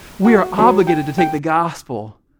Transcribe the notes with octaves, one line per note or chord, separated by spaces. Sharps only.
F#4
F#3
G5
G5